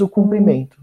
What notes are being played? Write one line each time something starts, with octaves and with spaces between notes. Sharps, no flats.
G#3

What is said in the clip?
o cumprimento.